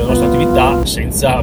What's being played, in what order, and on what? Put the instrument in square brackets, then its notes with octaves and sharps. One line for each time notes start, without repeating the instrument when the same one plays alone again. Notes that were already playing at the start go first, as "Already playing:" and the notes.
[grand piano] B3 [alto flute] F4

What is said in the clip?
la nostra attività senza